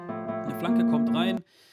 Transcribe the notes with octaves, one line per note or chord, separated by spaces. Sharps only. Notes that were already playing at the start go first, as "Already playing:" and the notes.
Already playing: F3
A2
A2
A2
A#3
A2
A2